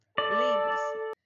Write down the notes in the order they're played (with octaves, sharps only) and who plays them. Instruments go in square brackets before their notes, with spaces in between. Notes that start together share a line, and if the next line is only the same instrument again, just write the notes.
[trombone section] A4 [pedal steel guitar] D5